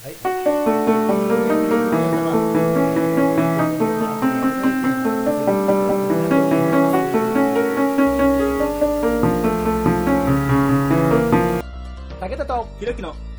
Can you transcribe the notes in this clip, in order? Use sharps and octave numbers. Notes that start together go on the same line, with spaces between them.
F#4
D4
A3
A3
G3
A#3
D#4
A#3
E3
E3
A3
E3
C#4
E3
C#4
E3
D#4
A3
A3
C4
C4
C4
C4
A3
D4
G3
G3
G3
E3
C#4
E3
C#4
F#4
A3
C#4
A#4
C#4
C#4
C#4
G#4
D4
D4
A#3
F3
A3
A3
F3
C#4
C#3
C#3
C#3
E3
A#3
F3